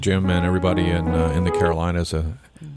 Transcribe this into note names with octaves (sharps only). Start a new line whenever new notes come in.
C#4
D#3
B3
G#4